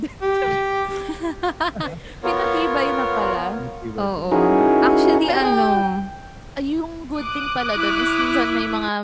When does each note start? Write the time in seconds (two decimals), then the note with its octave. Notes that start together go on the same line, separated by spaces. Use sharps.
0.22 G4
2.23 B3 F4 A#4 C#5
4.32 C#4 D#4 E4 F#4 G#4 A#4
5.38 G5
7.16 D6 D#6 F#6
7.77 E4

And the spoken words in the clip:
din. Pinatibay na pala. Diba? Oo. Actually, Pero- ano, Yung good thing pala doon is minsan may mga